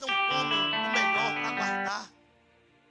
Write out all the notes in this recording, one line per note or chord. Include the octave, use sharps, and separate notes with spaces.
G4
D3
E4
A3
G4
D3
B3
G3